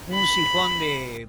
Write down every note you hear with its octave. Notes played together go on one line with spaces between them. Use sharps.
B5